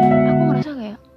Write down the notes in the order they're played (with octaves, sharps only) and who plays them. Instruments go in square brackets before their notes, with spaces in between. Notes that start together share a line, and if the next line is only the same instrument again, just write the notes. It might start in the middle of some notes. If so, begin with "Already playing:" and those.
Already playing: [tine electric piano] D3 G#3 B3 F#4 [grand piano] E5 F#5
[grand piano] E5
[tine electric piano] D3